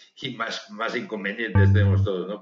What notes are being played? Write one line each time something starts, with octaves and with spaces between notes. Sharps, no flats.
G2